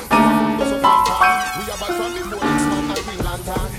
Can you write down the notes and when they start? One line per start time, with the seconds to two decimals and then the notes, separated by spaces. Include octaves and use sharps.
0.11 D#2 D3 A3 A#5 D6 D#7
0.61 C#4
0.84 A5 B5 C6 E6
1.21 F#5 C#6 E6 G6 C#7 D#7
1.89 F4
2.42 D#2 D3